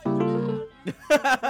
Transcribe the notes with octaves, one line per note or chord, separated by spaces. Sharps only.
C#3 G3 A#3 E4 G4
F4 A4
A#4
A4